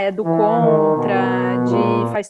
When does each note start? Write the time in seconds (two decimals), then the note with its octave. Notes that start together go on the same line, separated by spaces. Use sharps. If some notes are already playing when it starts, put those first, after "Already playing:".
0.24 E3
0.60 D#3
0.97 B2
1.70 A#2